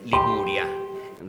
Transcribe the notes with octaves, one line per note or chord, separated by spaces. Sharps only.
G4 C6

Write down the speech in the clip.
Liguria, in